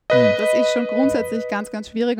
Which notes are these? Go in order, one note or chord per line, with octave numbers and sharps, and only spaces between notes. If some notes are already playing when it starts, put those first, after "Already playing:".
B4 D#5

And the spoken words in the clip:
Hm. Das ist schon grundsätzlich ganz, ganz schwierig